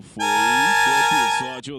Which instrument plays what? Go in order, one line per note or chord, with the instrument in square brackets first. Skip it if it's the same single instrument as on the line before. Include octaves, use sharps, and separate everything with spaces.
[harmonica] A#4 G#5 A5